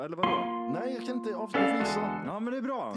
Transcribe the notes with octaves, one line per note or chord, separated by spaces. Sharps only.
A#3 F4 C6
B3 C#4 A4 D5 F5
E2 D3 G#3 F#4 A4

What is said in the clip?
Eller vadå? Nej, jag kan inte avsluta, du får gissa. Ja, men det är bra.